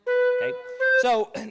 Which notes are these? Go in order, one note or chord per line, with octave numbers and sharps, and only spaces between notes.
B4
C5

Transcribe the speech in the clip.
Okay? So